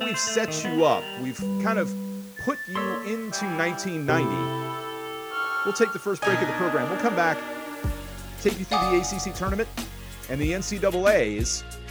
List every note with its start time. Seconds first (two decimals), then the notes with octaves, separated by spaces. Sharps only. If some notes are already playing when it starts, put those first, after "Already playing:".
0.01 A3
0.14 C5
0.27 A3
0.48 D#3
0.65 B3
0.78 A#4
1.02 G3
1.39 G3 B4
2.36 A6
2.75 A#3 A4 C#5 D5 C6 E6 B6
3.30 E3 G3 E4
4.09 C3 E4 G4 A4
5.31 C#6 F6
6.22 B2 D4 D#4 A#4 D#5 G#5 G#6
8.71 D5 F5 F#5 G#5 D6 D#6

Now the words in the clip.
we've set you up, we've kind of put you into 1990, we'll take the first break of the program. We'll come back, take you through the ACC tournament and the NCAAs